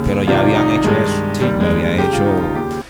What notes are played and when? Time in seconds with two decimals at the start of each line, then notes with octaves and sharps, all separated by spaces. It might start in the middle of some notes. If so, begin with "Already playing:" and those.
Already playing: D#2 C#3
0.27 C2 C3 D#3 F4
0.56 D#4
0.84 G2 D#3 G#3
1.41 D#2 D#3 G3
1.60 G#3
1.79 G#3
1.98 C#2 C#3 G4
2.13 F4
2.27 D#4
2.41 F4
2.55 D#2 C#3 G4